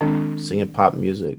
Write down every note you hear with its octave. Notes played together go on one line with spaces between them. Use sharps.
D#3 G#3 C4 D4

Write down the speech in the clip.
singing pop music.